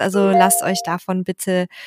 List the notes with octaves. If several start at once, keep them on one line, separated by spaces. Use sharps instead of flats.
A#4
G4
F5